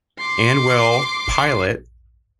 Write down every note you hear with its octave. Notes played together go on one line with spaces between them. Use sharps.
C6 D6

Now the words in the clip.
and will pilot,